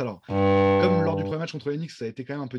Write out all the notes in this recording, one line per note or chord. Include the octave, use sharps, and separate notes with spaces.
G2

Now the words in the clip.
Alors, comme lors du premier match contre les Knicks, ça a été quand même un peu